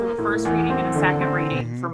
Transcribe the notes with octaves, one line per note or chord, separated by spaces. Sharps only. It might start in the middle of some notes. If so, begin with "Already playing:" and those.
Already playing: A#3
A2
E2
C4
D3
C4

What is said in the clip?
of a first reading and a second reading for Mhm.